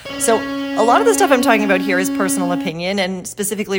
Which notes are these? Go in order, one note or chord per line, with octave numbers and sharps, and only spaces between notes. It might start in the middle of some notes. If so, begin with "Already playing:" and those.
C#4 C#5